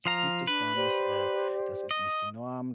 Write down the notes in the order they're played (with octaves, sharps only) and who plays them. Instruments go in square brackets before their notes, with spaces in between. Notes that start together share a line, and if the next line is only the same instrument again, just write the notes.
[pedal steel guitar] F3 F5 A#5
[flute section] D4 [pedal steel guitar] B4
[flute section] G4 C5 D5
[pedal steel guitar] D#5